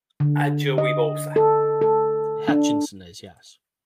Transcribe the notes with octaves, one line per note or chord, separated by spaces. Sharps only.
D3
D#5
A4
A4
D4